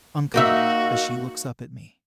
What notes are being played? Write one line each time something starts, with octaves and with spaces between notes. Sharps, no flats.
A#3 D#4 F#4 E5